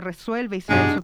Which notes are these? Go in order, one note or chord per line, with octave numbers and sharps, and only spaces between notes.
G2 B2 G#3 D4 D#4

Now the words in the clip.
resuelve Israel sus